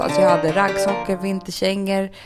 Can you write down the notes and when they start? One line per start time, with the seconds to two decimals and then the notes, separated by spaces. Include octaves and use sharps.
0.02 C4
0.09 D3 F3 D4
0.28 D#3 D#4
0.48 D3 F3 F4
0.68 G3 G4
0.88 F3 A#3 A#4